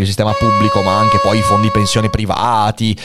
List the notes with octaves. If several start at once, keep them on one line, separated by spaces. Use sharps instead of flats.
C#5 C#6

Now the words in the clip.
il sistema pubblico, ma anche poi i fondi pensione privati